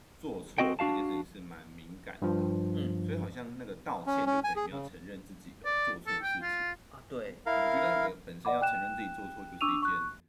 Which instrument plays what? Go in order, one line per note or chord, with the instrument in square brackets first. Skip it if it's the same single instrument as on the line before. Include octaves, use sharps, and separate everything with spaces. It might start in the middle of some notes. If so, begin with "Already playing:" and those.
[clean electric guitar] C4 F#4 D#5 G5
D4 F#4 F5 A5
[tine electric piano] G2 F3
[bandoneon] C#4
C#4
G#5
G#4
C#3
[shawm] D5
A4
G5
F4
[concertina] E4 A#4 F5
[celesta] D5 D#5 F#5 B5 D6
G5 F#6 E7
D4 C#6 D6 E6 D#7 F7
C#6 F#6